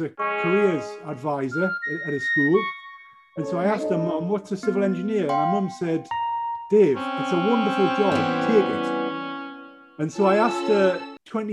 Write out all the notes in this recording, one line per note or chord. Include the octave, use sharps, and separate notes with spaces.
G#3 C#4 G#4 C#6
F6
A#6
A#6
C#6
D2 C#4 A4 C#5
F#2 D4 D#4 A4 D#5
B3
F5 G5 C6
A#5
C4 C#4
E3 G3 B3
C#4 F4 A4 E6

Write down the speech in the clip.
a careers advisor at, at a school. And so I asked her mum, what's a civil engineer? And her mum said, Dave, it's a wonderful job, take it. And so I asked her 20